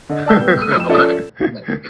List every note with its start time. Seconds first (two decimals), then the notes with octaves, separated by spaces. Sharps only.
0.09 D3 D#5
0.26 D5 A5 E6 G6
0.39 G3 B3
0.61 A3 D#7
0.77 F2 E7
0.89 F3 C#4 F4 A4 D5 E5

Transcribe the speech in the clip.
危ない。危ない